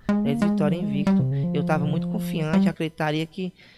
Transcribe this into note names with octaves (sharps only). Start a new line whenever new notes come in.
G#3
A#3
G#3
G3
F3
G#3
G3
G3
C3
C#3
F3
G3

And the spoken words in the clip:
10 vitórias invicto. Eu tava muito confiante, acreditaria que